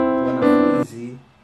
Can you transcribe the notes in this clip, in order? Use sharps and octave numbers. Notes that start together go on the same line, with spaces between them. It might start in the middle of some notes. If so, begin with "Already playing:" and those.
Already playing: C4 E4
B3 D4